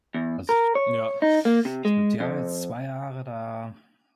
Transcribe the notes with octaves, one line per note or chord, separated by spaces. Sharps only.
E2
A#4
C#5
D#4
A#3
C3
G#3
F2